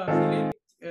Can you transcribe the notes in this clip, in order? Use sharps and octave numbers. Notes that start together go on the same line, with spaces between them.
D#3 G#3 C4 F4 A4